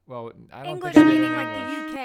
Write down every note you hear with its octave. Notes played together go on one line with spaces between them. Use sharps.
D#4